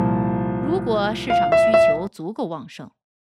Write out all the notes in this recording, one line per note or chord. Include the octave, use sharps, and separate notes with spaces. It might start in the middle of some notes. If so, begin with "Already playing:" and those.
Already playing: C2 A#2 F3
F5
E5
E5